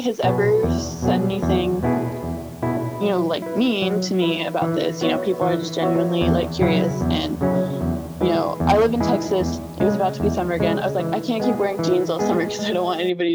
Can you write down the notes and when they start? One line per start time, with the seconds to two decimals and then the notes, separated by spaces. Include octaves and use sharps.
0.23 B2 F#3 B3 G#4
0.63 E2
1.02 B2 F#3 B3 G#4
1.42 E2
1.83 B2 B3 E4 G#4
2.23 E2
2.62 B2 B3 E4 G#4
3.02 F#3
3.42 E4 B4
3.82 F#3
4.22 E4 B4
4.62 E3
5.01 B3 F#4 C#5 E5
5.41 E3
5.81 B3 F#4 C#5 E5
6.21 E2
6.61 C#3 F#3 C#4 E4
7.01 E2
7.41 C#3 F#3 C#4 E4
7.81 E2
8.21 E3 G#3 E4 G#4
8.60 E2
9.00 E3 G#3 E4 G#4
9.40 E2
9.80 C#3 G#3
10.20 E2
10.60 C#3 G#3
11.00 E3
11.40 G#3 B3 G#4
11.79 E3
12.19 G#3 B3 G#4
12.59 G#3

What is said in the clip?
has ever said anything, you know, like mean to me about this. You know, people are just genuinely like curious. And, you know, I live in Texas. It was about to be summer again. I was like, I can't keep wearing jeans all summer because I don't want anybody